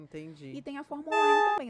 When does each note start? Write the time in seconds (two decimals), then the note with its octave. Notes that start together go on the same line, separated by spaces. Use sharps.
1.12 G#4 A5